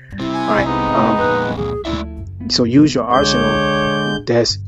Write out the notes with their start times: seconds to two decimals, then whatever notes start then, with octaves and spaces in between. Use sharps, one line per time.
0.20 C3 C4 E4
0.34 G#5
0.66 G#3 B3 D#4
1.17 F2 A#2 B4
1.57 G#4
1.85 G#3 E4 D5 E5
3.12 D3 G#3 C#5 D6 G6